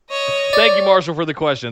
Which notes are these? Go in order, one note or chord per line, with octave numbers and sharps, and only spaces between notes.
C#5 D#5
D5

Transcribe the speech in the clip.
Thank you, Marshall, for the question.